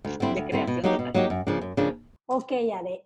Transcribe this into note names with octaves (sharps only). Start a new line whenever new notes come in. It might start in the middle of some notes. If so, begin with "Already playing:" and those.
D2
D3 G3 C4 E4
D2
D3 G3 C4 E4
B2
F#3 A#3 D#4 G4
B2
F#3 A#3 D#4 G4
F#2
C#3 F3 A#3 D4
F#2
C#3 F3 A#3 D4